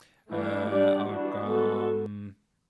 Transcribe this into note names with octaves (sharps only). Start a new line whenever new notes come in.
E3 A3 D4
G3 D4 G4 D5
E3 G3 D4 F#4
G3 B3 F#4 A4